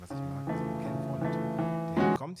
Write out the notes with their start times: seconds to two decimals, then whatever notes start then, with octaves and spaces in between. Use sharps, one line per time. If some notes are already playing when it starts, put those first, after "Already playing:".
0.10 C#3
0.47 E3 A3
0.85 C#3
1.21 E3 A3
1.59 E3
1.97 G#3 C#4 F#4